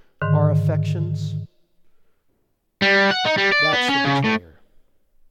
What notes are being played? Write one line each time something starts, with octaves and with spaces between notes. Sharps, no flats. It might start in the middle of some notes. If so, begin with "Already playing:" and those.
G#2 D3 D#3
G3
F#5
D#4
G3
D5
B3
C#4
C#3
A2